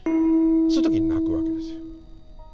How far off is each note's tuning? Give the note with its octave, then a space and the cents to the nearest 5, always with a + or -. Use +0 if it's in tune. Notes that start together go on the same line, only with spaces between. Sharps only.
E4 -30